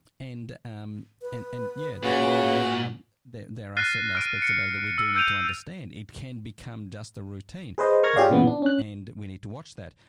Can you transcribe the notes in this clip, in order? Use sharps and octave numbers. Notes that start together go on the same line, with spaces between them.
B4
A#2 C#3 F#4
F6 F#6 A6 A#6 C7 D#7
F6 D7 D#7
C#7
E6
E6 G6 D7 D#7 F7
G#4 B4 C5 D#5
A#4 C#6 F6 G#6 A#6
F4 G4 G#4 C#5 D5 F5
A#2 C#3 E3 B3
D4
C#4 F#6